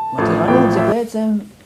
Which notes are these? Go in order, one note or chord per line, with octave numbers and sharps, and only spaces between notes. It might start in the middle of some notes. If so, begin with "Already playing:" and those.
Already playing: A5
A1 A2 F3
A1 A2 F3 G5
F3 E5